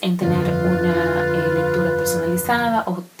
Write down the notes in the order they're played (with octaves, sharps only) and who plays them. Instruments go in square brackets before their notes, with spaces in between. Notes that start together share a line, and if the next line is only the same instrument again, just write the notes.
[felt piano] G1 F2 [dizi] F4 [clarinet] B4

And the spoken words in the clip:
en tener una eh, lectura personalizada o